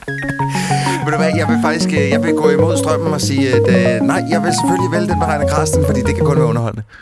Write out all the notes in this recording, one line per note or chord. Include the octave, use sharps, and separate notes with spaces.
C#3 G#6
A#6
C#4 G#6
C#3 A#5
F#3 G#5
C#3 F#5
C#4 A#5
C#3 F#5
F5
F#3 D#5
G#2 F5
A#3 G#5
F#5
D#4 A#4
F#3
G#2 B4
A#3 C#5
D#4 A#4
F#3 A#4
G#2 B4
C#5
C#4 B4
G#2 B4
F#3 A#4
G#2
C#4
G#2 A#4
B4
F#3 C#5
A#2 D#5
C#4
A#2 F5
G#3 F5
A#2 F#5
A#5
C#4 G#5
A#2 B5
G#3
F2 G#5
F#5
G#3
F5
F2 C#5
D#3 A#4
F2 B4
C#5
G#3
B4
F2 A#4
D#3 A#4
D#3 A#4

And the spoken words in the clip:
Ved du hvad, jeg vil faktisk øh, jeg vil gå imod strømmen og sige, at øh, nej, jeg vil selvfølgelig vælge den med Reiner Grasten, fordi det kan kun være underholdende.